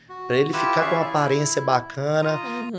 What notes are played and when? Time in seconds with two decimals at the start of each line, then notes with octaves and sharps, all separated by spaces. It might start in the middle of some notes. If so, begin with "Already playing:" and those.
0.09 F#4
0.53 E4 F4 G4 B4 E6
0.81 C#4 G#4 D5 E5 F5 C#6
1.00 E4
2.22 F4 A#5 D#6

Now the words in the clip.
Para ele ficar com uma aparência bacana, Uhum.